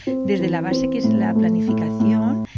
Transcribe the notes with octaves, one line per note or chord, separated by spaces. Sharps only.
C4
E3
C4
A2
A3
A2
A2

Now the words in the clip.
desde la base que es la planificación,